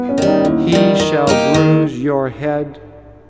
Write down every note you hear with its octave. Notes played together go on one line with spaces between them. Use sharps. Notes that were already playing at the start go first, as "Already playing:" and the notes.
Already playing: B3
C#4
D#3 G3
D#4
D#2 E4
D#3 G3
D#3
A#3 D#4 G4
D#3 G#4